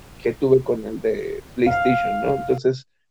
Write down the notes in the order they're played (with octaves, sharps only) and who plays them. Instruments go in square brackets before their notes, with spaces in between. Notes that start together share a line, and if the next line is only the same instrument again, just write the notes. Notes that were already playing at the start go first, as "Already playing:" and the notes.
[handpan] F5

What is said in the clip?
que tuve con el de PlayStation, ¿no? Entonces,